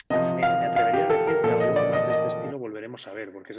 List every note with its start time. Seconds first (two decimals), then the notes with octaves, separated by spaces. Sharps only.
0.10 C3 F3 D#5
0.43 F5
0.76 F5
0.94 G4
1.10 A4
1.27 A#4
1.44 A#2 F3 A4
1.60 D#5
1.76 D5
1.93 D#5
2.10 D#5